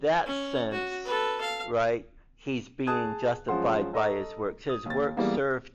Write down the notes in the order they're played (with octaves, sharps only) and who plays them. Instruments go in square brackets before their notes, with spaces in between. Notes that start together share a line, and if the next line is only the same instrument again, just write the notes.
[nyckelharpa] C#4
F#4
A4 B4
F5
[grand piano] G#4 A5 D#6 F#6 G#6
F#2 F3 G#3 F#5 C6
A4 D#5 A#5 C#6
D#6
D#2 A6
E3 G3 G#3 A#3 B3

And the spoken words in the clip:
that sense, right, he's being justified by his works. His works serve